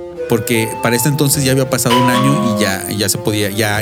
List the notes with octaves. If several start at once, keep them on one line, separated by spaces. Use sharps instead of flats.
B4
A5
D#3
C5 B5
G#3 C#6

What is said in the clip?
porque para este entonces ya había pasado un año y ya, ya se podía, ya,